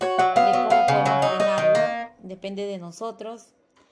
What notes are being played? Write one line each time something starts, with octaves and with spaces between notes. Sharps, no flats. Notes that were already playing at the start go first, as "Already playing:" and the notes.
F#4 C#5
F#3 F#5
B3 F5
F#3
B3 F5
C#3
F#3
D#4
D#4 D#5
D#3
A#3